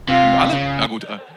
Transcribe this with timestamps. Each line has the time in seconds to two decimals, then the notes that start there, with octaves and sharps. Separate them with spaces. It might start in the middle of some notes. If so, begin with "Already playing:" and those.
0.08 C3 F4
0.53 C#3